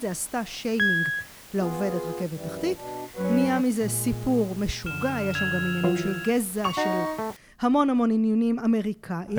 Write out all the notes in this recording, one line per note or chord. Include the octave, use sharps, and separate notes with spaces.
G#6
B3 F4 G#4
F#2 E3 G3
B2 D4
F#2 F#3 C#4 B4
A#2 G#3
F#2 D3 F6 E7
E6 G#6 F7
E3 F#3 F4
C#6 F7
D#4 F#4
A3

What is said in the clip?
זה, עשתה שיימינג לעובדת רכבת תחתית. נהיה מזה סיפור משוגע, היה שם גם עניינים של גזע, של המון המון עניינים אמריקאים.